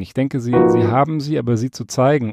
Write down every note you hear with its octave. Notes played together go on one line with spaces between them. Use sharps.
F3 A#3 D#4 F#4 B4